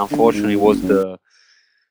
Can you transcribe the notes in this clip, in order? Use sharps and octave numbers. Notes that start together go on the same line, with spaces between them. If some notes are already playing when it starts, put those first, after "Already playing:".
D3
D2
G#2
F#1
F#2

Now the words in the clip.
unfortunately, was the